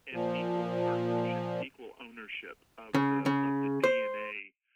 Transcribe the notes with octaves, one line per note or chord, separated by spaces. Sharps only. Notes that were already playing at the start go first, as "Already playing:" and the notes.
A#2 F3
C#3
C#3
C5